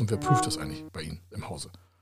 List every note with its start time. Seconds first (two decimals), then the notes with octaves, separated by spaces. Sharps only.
0.15 D3
0.25 D#3 F#4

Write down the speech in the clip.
Und wer prüft das eigentlich bei Ihnen im Hause?